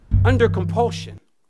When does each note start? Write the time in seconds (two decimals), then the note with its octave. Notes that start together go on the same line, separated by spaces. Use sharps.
0.11 G2 E3